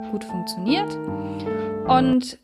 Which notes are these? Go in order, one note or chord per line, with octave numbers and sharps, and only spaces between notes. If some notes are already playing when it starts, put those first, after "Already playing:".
Already playing: A3 G5
A3 A5
D#3 A#4
G2
A3 A4
A1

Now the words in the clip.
gut funktioniert. Und